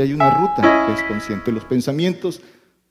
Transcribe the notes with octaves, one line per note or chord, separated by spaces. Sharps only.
E5 G#5
C#4 E4 D#5
B6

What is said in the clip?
hay una ruta que es consciente. Los pensamientos